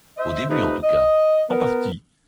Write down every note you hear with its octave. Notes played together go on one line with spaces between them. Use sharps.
C5 D#5 E5
C3 A3 D#4 F4 B4
D#5
B3 A#4